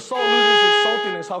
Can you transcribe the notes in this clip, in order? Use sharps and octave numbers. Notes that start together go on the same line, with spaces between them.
G#4